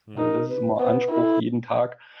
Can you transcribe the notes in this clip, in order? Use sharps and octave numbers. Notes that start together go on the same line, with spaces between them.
D#4 A#4
B4
C#5
B3 C5
B4
E4 A#4
A4